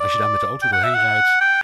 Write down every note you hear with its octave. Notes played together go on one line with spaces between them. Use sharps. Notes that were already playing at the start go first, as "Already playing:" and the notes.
Already playing: D5
G5
F#5
E5
F#5
G5